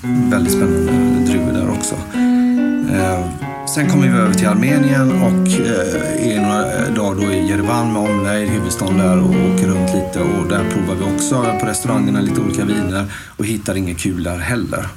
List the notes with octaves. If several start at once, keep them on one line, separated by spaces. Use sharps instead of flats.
B2
G3
B3
D#4
G#3
B3
D4
F#4
C#3
F#3
A3
C4
F#3
A#3
D#4
F#4
A#3
D#4
G#4
C5
A#2
F#3
A#3
C#4
F3
A3
D4
F#4
C3
E3
G#3